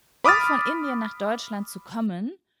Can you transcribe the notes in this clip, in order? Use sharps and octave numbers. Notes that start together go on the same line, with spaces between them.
B5 D6 D#6 F6 A6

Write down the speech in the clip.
um von Indien nach Deutschland zu kommen,